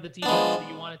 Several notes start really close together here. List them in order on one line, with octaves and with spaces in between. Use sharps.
D4 B3 G#3 F3